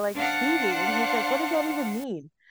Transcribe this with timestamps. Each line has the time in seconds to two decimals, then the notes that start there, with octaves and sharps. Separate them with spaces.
0.14 D4 C5 F5 F#5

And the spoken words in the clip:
like skeevy, and he's like, "What does that even mean?"